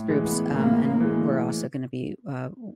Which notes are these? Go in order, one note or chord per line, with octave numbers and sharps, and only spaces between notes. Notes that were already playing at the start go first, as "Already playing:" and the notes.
Already playing: A2
E3 G#3
B3
A2 A#3
E3 G#3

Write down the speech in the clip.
groups. Um, and we're also going to be uh,